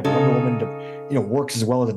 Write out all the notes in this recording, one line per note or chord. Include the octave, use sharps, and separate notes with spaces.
C#3 D#4 A4